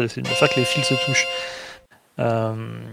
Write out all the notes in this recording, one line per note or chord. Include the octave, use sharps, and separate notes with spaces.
C5 F5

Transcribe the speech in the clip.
de faire que les fils se touchent. Euh,